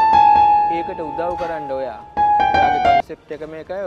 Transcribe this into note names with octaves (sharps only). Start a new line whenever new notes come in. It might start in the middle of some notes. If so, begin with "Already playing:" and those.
Already playing: A5
G#5
G#5
G#5
G5
G5
F#5
F5